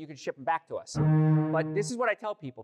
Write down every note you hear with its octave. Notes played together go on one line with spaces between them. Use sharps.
D#3